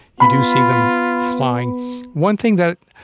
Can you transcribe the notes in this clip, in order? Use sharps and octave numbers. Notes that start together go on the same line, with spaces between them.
B3 F4 B5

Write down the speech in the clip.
you do see them flying. One thing that